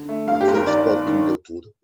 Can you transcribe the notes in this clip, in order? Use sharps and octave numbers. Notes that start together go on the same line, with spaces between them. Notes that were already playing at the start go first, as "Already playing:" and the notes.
Already playing: D3
A3
G2 F5
G4
G1
A#4
D#3 D5
G1
D#3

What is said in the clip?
porque foi o futebol que me deu tudo.